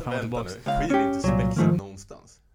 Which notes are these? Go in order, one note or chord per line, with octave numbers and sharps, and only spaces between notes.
C#2 F5
C#4 G4
C2 A#2 F#3
G#2 D#3 F3 A3 A#3